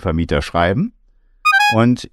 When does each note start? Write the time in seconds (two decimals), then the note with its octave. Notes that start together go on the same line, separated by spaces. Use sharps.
1.45 D#6
1.52 G5
1.60 G#5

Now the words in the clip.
Vermieter schreiben und